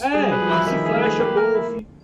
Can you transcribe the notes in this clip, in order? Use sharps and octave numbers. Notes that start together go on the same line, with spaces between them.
G3 G#4
F#3 B4
F3
E3 E4
D#3 E5
G#4
A3
B4
A#3 G4
A#4
E4